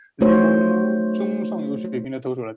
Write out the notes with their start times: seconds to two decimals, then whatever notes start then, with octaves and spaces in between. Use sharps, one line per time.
0.20 F#3 A3 D#4 F#4 C5 C#5